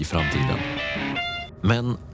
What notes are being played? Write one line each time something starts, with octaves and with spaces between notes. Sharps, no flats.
F4 E5
C3
D3 C#4
D5 E5
G#2 C#3
F5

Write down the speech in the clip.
i framtiden. Men